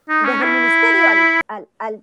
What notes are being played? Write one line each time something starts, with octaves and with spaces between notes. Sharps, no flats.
D#4
C#4
E4